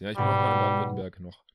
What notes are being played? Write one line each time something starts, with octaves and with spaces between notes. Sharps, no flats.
G#2 B2 G3 F#4